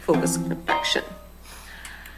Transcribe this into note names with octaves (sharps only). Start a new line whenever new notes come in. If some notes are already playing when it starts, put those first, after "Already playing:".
E3 F3 C4
D5 D#5 G5 A#5 C6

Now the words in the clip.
focus infection.